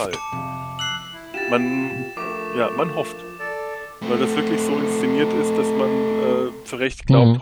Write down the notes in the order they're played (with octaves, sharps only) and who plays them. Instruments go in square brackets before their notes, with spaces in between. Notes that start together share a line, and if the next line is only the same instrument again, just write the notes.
[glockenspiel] A5 D6 C#7
[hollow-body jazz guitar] F2 C3
[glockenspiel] E6 F#6 C7 [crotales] F#7
[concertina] E4
[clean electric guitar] F4 G4 [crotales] A6 E7
[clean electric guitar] F3 A#4 [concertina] A3 [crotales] D6
[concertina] A4 D5
[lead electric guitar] A3 C4